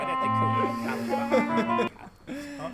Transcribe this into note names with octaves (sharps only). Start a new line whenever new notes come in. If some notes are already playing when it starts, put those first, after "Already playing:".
Already playing: C4
A2
A#2
C#4
D4
E4
F4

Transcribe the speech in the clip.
ju det till kungen, kalva.